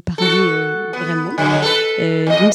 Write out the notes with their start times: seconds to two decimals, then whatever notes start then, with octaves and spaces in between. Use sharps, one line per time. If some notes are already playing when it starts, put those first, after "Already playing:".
0.18 F#4 A4
0.93 B3
1.38 D3 F#3 G#3
1.62 A4 B4
2.27 E2 D#5